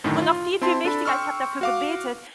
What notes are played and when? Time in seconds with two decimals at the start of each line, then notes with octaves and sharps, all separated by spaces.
0.04 F#2 A2 D3 D#3
0.21 F4
0.61 C4 E4 A5 C6
0.85 D4 A4 D5 B5
1.05 G5 C6 C#6 E6 F6
1.61 F#4 F5 D6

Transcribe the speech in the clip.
Und noch viel, viel wichtiger, ich habe dafür gebetet,